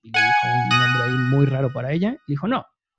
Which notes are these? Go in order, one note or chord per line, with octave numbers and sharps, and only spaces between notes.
F#5 G#5 C#7
D#6 F#6 A#6 D#7